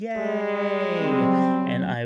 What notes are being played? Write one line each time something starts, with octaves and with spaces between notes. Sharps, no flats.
G3 G#3
C#3 F#3 C4